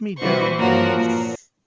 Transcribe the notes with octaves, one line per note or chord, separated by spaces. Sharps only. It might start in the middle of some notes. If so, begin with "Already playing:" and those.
E3 G3 F#4 C5 C#6
G2 F3 A#3 F#4 A#4 C#5
A#2